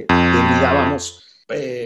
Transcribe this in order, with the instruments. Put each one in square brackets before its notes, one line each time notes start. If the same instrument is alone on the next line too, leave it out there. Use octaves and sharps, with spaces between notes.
[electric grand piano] F2